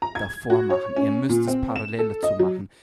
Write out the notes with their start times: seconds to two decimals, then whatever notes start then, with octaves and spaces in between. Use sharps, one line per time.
0.02 A#5
0.15 G#6
0.50 F#4
0.70 C#5
0.96 C#4
1.29 A#2
1.48 C4
1.76 E7
1.99 A4
2.23 D#5
2.39 F#3